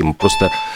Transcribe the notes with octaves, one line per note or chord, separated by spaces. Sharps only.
A5